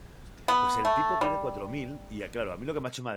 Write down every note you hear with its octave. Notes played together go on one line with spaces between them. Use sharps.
B3
A3
G3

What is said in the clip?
Hostia. Pues el tipo pierde 4.000 y, claro, a mí lo que me ha hecho más